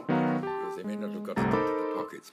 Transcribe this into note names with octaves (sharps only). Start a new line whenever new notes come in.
D#3 F#3 B3 F#4 F5 A#5
G4 A5
G#3
G1 C2 C3 A3 A#5 A6
D#4 A4 A#4 C5 B5 D6